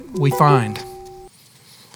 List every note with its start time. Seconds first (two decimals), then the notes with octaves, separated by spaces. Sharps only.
0.14 F#4
0.31 B4 G5
0.48 G4 G5